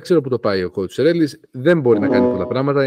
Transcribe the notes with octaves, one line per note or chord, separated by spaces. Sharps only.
G#2
C#3
B2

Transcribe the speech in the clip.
ξέρω που το πάει ο coach Σερέλη. Δεν μπορεί να κάνει πολλά πράγματα.